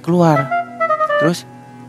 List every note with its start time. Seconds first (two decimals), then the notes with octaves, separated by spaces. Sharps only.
0.35 E5
0.51 F5
0.80 E5
0.89 D#5
1.00 D#5
1.09 D5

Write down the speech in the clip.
keluar. Terus